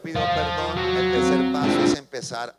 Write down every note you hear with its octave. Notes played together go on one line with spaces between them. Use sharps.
E2 F3 F5
F#3
C4
A2 G#3 C4 D4 F4